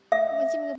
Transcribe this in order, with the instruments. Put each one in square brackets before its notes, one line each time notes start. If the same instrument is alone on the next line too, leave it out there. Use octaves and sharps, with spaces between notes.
[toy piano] E5